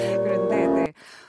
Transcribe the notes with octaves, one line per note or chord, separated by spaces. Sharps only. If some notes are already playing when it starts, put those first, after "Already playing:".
Already playing: A#2 G3
C#5
C#5
C#3 F3 A3 D5
D#5